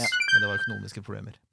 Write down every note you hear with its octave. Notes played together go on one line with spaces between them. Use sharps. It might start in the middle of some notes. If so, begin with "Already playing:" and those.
C7
F#6
D7
G6